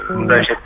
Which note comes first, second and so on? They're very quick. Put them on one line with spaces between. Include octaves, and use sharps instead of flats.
F#3 A2 E3